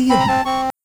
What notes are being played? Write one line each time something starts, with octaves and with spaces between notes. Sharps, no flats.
C4 B5
A#5
C4 A5
C4 C#6